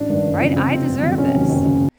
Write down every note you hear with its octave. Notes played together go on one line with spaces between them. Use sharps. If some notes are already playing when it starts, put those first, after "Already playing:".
Already playing: A1 D4
G2 D#3
F#1
F2 C#3 E3
F1 C4
F2 C3
G1
F2 D3 F#3
F1 C#4
D#2 D#3 F#3
F#1
C#3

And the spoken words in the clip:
Right? I deserve this.